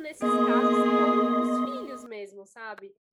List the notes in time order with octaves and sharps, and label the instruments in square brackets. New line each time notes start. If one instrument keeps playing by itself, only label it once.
[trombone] A#3 [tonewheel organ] B3 D#5 C6 [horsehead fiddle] G#4 [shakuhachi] D#6